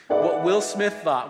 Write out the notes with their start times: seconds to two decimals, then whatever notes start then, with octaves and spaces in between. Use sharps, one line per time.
0.09 D#4 G#4 B4 D5 E5 F#5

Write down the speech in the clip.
what Will Smith thought